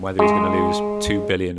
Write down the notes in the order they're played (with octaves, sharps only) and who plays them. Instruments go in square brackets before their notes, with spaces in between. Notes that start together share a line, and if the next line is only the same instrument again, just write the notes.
[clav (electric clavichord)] G#3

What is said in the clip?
whether he's going to lose 2 billion